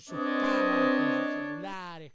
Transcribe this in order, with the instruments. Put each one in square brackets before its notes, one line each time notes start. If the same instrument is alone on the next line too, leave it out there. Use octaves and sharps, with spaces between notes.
[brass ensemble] C4 B4 D#5 [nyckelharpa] D4 C#5